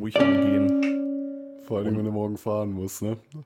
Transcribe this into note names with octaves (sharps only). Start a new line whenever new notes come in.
C#4 D5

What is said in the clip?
ruhig angehen. Vor allem, wenn du morgen fahren musst, ne?